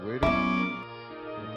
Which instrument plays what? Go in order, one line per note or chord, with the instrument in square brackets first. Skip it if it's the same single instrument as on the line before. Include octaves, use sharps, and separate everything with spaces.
[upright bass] F#3 B3 [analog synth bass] C#4 [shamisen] E4 [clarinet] D6